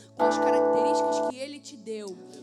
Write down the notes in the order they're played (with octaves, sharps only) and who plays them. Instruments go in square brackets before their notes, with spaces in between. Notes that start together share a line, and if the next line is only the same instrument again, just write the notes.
[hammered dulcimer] E3 A3 D4